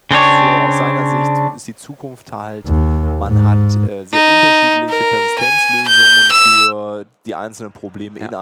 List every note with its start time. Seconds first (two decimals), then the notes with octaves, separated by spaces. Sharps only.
0.11 C#3 C4 D4 C#5
2.66 D#2
3.26 G#2
4.13 D#4
4.89 A#4
5.39 G#5
5.88 G6
6.31 E6